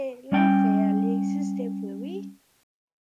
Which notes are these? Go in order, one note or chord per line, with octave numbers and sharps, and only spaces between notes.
G3 C#4 G5